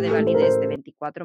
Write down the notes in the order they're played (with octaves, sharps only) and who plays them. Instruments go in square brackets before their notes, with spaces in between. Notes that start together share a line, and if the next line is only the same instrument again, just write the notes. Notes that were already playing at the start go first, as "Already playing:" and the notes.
Already playing: [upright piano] A2 E3 G4
A4
A3
C5
A#4
A2 C5